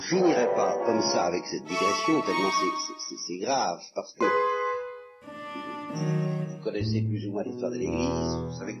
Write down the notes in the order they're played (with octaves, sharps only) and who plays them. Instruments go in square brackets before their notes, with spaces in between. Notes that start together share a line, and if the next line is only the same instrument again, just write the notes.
[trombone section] G#1 G2 F#3 G3 B3 A4
C#3 E3 G#3 C#4 F4 A#4
[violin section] A4 E5 C#6
D#4 C#6
[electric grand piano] G#4 B4 C6
[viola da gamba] D4
D#3 F#3
[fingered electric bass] A2
[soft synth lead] B2
[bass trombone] E2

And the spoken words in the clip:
finirai pas comme ça avec cette digression, tellement c'est grave, parce que vous connaissez plus ou moins l'histoire de l'Église, vous savez que